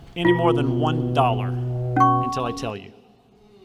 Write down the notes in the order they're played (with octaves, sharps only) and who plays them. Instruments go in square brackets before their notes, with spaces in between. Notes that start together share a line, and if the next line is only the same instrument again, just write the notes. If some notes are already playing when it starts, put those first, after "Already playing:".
[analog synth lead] B2 [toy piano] F4
[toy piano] C#4 C#6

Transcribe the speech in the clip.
any more than one dollar until I tell you,